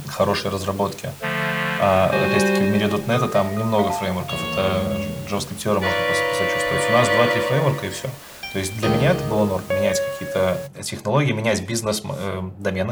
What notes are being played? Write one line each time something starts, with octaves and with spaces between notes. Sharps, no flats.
D3 F3 A3
G3 F#4 C5 G#5
A4
E5
A4
F5
A5
D#2 E3 G#3 C#5
D#4 F4 B4 C#5 D5
G5
C#2 D#3 D#5
C#5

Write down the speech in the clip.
хорошей разработки. А, опять-таки, в мире .NET там немного фреймворков. Это JavaScript можно посочувствовать. У нас 2-3 фреймворка и все. То есть для меня это было норм. Менять какие-то технологии, менять бизнес-домены.